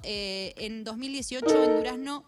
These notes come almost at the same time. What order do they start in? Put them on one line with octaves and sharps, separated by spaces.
A#4 D#4 A4